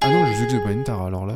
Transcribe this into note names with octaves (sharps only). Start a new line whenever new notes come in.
G#4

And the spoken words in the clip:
Ah non, je sais que c'est pas une tare, alors là.